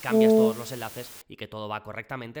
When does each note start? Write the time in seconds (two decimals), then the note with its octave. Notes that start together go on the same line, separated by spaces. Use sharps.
0.12 A3